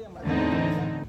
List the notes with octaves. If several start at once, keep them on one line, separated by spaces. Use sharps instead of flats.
E2 A2 D3 E3 C4 D#4